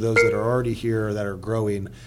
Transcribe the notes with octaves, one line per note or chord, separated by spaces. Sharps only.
A#4 C7 C#7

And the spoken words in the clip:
those that are already here that are growing.